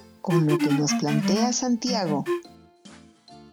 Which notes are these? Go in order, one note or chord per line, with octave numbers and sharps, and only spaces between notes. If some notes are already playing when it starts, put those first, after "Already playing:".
F4
F4
D4
C#4
A#3
A3
G3
A3
G3
G3
F4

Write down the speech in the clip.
con lo que nos plantea Santiago.